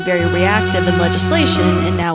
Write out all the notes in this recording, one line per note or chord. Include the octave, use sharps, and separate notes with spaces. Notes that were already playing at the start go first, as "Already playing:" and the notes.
Already playing: F#4
F#2
F#3
F#2
F#3
E4
F#2 D#4
E4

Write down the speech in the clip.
very reactive in legislation, and now